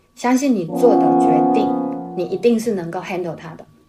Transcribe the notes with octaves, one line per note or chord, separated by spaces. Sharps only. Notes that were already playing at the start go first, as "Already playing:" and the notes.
F3 A#3 B3 C#4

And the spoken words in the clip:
相信你做的决定，你一定是能够 handle 它的。